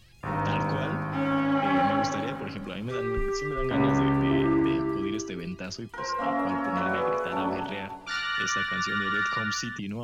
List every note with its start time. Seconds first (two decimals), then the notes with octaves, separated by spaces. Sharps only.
0.23 G#1 G2 A#5
1.13 C#4
2.90 G4
3.71 C#2
4.31 E4
5.94 A#4 C5
6.19 A#3 C#4 E5 F5
6.49 C#5
6.75 F#4 B4 D5 E5
6.98 G#4
7.32 F#3 A3 C#4 D4
8.06 D6 F6 F#6 A6 A#6